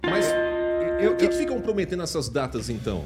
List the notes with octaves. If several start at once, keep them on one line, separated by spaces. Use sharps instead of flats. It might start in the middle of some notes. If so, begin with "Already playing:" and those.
F4 D#5